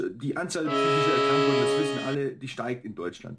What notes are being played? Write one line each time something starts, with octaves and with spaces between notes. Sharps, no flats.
C#3 C#4 E4 D#5 E6